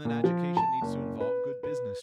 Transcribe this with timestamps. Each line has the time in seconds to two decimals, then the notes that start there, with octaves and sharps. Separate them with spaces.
0.05 A#2
0.24 F3
0.57 A5
0.81 F#1
1.20 B4
1.63 B4